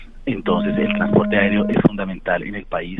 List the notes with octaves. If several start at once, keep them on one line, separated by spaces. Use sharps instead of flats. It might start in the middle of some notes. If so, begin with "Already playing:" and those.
G#3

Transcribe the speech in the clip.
Entonces el transporte aéreo es fundamental en el país.